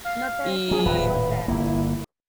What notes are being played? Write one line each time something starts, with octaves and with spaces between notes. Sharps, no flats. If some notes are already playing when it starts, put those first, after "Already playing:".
F5
F#3 G#4
D#1 A2 B4
G1 A#3 E4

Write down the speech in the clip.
No te ves otra cosa.